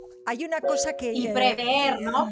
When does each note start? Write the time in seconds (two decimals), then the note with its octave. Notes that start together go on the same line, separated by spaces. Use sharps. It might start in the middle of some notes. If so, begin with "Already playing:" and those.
Already playing: F#4 B4
0.62 C#4 F#4 A#4 C#5 F5